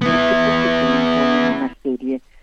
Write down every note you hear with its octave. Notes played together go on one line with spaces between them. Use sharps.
B3 E4